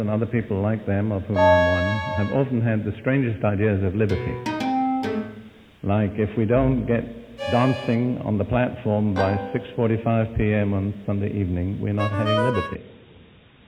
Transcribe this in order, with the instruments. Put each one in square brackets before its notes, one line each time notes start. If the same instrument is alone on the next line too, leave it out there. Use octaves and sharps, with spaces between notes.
[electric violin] C#5 [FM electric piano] D#5 A5
[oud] B2
D#4
C4
G#2 A3
[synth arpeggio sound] A1 C#3
[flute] C#5 [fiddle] D5 G#5
[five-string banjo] C4 B4 G5 A#5
[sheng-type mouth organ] C#5
D4
D#5
B4
C#5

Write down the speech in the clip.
and other people like them, of whom I'm one, have often had the strangest ideas of liberty. Like if we don't get dancing on the platform by 6.45 p.m. on Sunday evening, we're not having liberty.